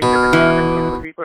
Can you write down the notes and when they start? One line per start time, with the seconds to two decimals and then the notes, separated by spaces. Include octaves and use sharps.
0.02 B2
0.33 E3